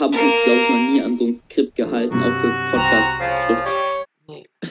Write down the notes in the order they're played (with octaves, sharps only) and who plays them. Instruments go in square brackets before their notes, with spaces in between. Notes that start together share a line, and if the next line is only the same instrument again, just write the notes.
[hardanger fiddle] A#3 A#4
[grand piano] F3 A3 D4
[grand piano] G2 C3 F#3 [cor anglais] F#4
[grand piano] C2 [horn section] C4 A#5
[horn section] C#3 F3
[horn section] G3 [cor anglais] C#5